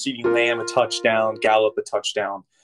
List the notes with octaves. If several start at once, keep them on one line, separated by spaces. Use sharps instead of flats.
F4 A#4